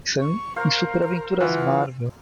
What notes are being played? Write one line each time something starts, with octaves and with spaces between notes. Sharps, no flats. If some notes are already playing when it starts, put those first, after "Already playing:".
C#6
A#4 C5 F5
E3 F4 F#5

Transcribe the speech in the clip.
que saiu em Super Aventuras Marvel.